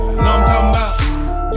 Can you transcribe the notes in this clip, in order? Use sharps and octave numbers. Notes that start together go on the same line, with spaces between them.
A#3 E5
G3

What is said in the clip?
Know I'm talking about?